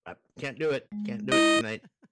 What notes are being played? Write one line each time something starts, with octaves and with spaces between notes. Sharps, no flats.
G#3
E4 D#5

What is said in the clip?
I can't do it, can't do it tonight,"